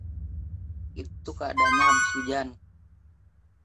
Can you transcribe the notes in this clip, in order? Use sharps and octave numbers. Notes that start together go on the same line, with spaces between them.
C6
G6
D#6
C#6
F#6